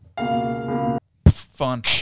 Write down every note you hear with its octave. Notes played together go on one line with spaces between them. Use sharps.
C#2 B2 A#3 F5
C#2 B2 A#3